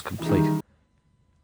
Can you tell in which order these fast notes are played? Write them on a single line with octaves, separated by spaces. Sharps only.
E3 D#4 G#4 D#3 G3